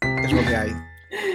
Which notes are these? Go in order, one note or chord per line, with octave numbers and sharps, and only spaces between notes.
C3 B6
C7
E2
A6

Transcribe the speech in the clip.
Es lo que hay.